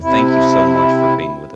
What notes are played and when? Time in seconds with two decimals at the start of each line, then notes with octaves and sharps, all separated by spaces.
0.02 C3 E4